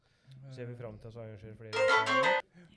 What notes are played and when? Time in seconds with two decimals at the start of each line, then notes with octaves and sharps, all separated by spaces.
1.73 A#4 C5
1.88 C#4 F4 A4 B4
2.06 C4 C5 C#5
2.23 B3 D4 C5 A#5